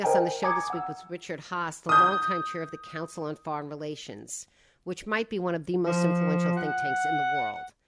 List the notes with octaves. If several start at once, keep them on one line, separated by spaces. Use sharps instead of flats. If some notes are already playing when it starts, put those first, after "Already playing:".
A#4 C5 D#5 G5 G#5 A#5
G#5 A#5 D6 D#6 G#6 C#7
F#5 E6
D#6 G6
F3
F#5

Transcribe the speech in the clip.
us on the show this week was Richard Haass, the longtime chair of the Council on Foreign Relations which might be one of the most influential think tanks in the world.